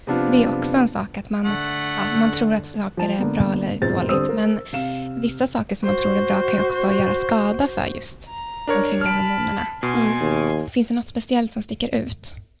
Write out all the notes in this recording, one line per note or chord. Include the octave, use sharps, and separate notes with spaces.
C3 F3 B3 D4 F4
D3 A3 F#5
F3 C5 A5
D3 A#3 B3
E1 G#2 G#3 C4 F4 A6
D3 G3 C4 C5 D#6 E6
A#4 C5
C3 F5 E7
F#4 C5
A#5
D4 A#4 C#5
A5 B5 F6 D7
B2 G#5 C6
D#2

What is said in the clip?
För Det är också en sak att man, ja, man tror att saker är bra eller dåligt men vissa saker som man tror är bra kan ju också göra skada för just de kvinnliga hormonerna. Mm. Finns det något speciellt som sticker ut?